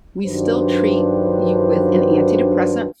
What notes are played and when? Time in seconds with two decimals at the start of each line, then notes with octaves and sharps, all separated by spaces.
0.26 G2 D#3 F#3 D4 B4 C5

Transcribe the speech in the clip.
we still treat you with an antidepressant